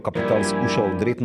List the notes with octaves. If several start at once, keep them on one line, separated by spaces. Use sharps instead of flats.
G2 F3 A#3 E4 G4 A#4 D5 G#5